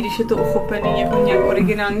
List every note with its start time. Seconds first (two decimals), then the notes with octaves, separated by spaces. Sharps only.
0.03 A#5
0.36 D#3 A4 D5 A5
0.82 D3 E3 B3 D#5 F5 C6
1.11 B4 B5
1.31 F#4 G4 D5 D#5